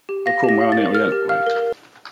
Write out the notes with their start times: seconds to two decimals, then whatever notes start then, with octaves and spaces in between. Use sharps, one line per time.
0.09 G4
0.26 F5 A#6
0.44 G4 A#6
0.61 F5
0.72 A6
0.78 A#4
0.95 A#4 F6
1.12 G4
1.29 F5 F6
1.46 A#4